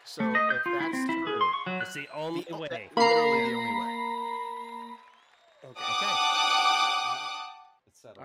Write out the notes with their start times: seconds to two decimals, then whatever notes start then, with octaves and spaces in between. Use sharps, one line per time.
0.20 A3
0.35 D#5
0.50 G6
0.66 F4
0.80 E4
0.93 C4
1.09 E4
1.27 G#4
1.41 C6
1.53 C#6
1.66 F#3
1.81 F#6
2.97 A#3 A#5 B5 C7
5.80 F#5 G5 A5 D6 D#6 F#6